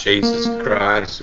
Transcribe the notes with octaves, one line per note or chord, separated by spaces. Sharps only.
A#3
A#3